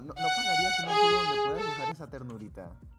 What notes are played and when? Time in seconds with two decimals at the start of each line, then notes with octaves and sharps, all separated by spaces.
0.20 F#5
0.89 G#4
1.57 A4